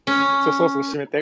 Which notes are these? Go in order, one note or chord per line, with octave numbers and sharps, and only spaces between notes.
C#4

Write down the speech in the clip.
そうそうそう、締めて。